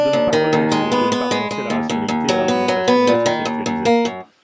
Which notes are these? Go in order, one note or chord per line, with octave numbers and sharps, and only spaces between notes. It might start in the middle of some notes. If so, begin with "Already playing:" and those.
Already playing: D4
D#2
D#3
D#2
G#3
B3
B3
G#3
G#3
D#2
D#2
D#2
F#3
B3
F#3
B3
A#2
D#3
D#2
D#2
A#3
F#2